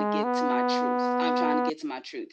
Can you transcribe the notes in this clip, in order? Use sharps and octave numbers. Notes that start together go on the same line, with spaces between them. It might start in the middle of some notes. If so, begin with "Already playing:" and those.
Already playing: G#3
B3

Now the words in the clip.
to get to my truth. I'm trying to get to my truth.